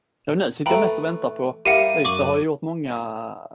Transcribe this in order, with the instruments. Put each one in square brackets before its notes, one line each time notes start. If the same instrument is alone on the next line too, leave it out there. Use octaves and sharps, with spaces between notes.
[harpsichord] E3 A3 [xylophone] G5 A#5 B5
[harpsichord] G3 E4 A#4 [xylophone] G4 F5 F#5 [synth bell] D#7
[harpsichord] F#2 [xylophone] C#6 D6 F#7